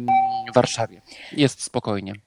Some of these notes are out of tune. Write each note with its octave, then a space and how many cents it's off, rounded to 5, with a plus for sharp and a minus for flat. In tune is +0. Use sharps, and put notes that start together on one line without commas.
G5 -30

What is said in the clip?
Warszawie. Jest spokojnie.